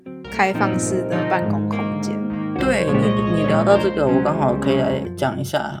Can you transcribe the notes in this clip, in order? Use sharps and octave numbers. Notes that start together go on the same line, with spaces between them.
C2 A#4
A#2 F3 C4 D#4
C2
A#2 F3 C4 D#4
G#2
D#3 A#3
G#2
D#3 A#3
C2 C5
C#5
A#2 F3 G#3 C#5
D#5
C2 C#5
D#5
C#5
A#2 F3 G#3
A#4
C#2 C5
C#3 F#3 C#4
C#2
C#3 F#3 C#4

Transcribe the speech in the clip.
开放式的办公空间。对你，你聊到这个，我刚好可以来讲一下。